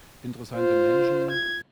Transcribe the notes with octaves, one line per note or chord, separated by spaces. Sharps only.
F4 C5
G#6